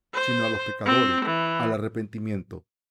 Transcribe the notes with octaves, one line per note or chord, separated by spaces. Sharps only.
C5
C4
E3